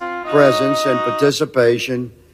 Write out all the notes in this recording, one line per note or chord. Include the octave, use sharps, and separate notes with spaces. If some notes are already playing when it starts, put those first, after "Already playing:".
Already playing: C4 F4
D#4 F#4 D#5
D#4 F#4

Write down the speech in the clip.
presence and participation